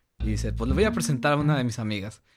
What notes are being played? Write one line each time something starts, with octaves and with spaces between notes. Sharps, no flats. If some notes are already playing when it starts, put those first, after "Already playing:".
A1
C#2 G2 F#3 G3
A#3
D#3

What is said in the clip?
y dice, pues le voy a presentar a una de mis amigas.